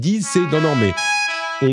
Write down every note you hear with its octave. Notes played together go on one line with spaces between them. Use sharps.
C#4
E4
G#5
E4